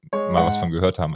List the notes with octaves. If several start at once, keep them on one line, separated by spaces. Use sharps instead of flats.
G#3 C#5
G#2 F#5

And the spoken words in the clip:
mal was von gehört haben.